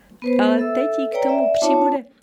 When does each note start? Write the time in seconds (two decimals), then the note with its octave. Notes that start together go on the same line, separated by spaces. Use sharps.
0.22 B3 B4 C5
0.58 A4 E5 E6
1.11 B4 C#5 D5 G5 A#5
1.29 D5 E5
1.62 C4 D#4 F4 C#5 A5 D6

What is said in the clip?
Ale teď jí k tomu přibude